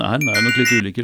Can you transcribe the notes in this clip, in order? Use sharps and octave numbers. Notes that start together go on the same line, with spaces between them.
D7
F#6 A#6 C7
F7
A#6 C7 E7